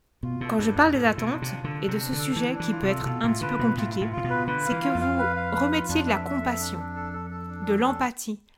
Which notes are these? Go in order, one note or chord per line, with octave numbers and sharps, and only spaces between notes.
B2 F4
B2 A4
G2 D4
F2 A4
A2 A4
F4
B2
D4
C3 F4
D3 A4
D4
C3
D4
D3
A4
E3 D4
D4
E3
F4
C3
A4
B2 F4
A2 F4
D3 B4
B2 F4
A2 F4
F4
A2
C3 F4
B2
B4
D3 B4
F5
E3
F4
F2
F5
B4
F5
B4
F4
F2 D4
E5
E5
A4
D4
D4
A4
A4
A4
D4
A4
D4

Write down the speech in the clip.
quand je parle des attentes et de ce sujet qui peut être un petit peu compliqué, c'est que vous remettiez de la compassion, de l'empathie,